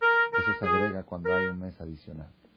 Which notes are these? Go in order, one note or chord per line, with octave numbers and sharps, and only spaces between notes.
A#4
A#4
G#4
A#4